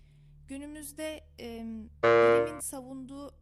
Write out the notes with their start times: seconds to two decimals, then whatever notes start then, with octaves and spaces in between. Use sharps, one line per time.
2.03 A#2